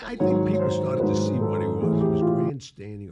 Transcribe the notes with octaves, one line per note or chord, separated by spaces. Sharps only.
G#2 D#3 F#3 C#5
C#5
C5
G#2 D#3 F#3 B4
A4
A2 E3 G#4
G4
F4